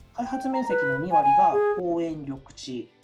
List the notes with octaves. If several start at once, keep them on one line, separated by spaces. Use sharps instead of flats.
G5
A#5
B4
G#5
G#5
G#4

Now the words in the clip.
開発面積の2割が公園緑地。